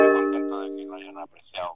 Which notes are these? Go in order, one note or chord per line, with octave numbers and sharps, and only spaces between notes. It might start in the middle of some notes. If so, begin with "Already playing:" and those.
Already playing: D4 G4 A#4 D#5